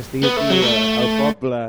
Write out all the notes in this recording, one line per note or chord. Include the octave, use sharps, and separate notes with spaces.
B3
A3
F#3
A3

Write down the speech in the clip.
estigui aquí al, al poble